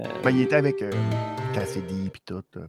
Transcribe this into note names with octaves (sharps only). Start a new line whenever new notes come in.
F#3
G4
A2
D#4
C3
A#4